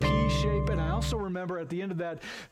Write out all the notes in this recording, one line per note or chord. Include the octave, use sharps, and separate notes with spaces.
C2 D3 D5 C6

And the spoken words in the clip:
P shape. And I also remember at the end of that,